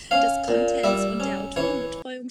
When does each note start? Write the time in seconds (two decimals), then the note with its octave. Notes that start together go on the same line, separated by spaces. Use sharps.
0.11 C#4 F5
0.48 A#2
0.83 G3 E5
1.20 C#4
1.56 E3 C#5